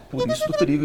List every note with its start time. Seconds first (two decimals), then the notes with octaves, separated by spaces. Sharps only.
0.18 B4
0.29 D#5
0.40 D#5
0.52 D#5
0.57 D5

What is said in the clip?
Por isso do perigo.